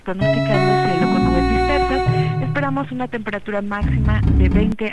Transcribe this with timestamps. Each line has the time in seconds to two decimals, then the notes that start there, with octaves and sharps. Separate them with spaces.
0.21 C#3 E5
0.53 F#4
1.01 G3 A#3 C#4
1.22 A#1 C#4
2.06 A#2 D3 D#3
3.81 C2 E4
4.05 G#2
4.23 C#2 F#2
4.51 F#3 D#4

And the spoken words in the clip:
pronosticando cielo con nubes dispersas. Esperamos una temperatura máxima de 20